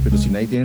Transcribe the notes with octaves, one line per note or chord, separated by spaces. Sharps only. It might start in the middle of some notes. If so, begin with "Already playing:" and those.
Already playing: C2 C3
G#3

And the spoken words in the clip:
pero si nadie tiene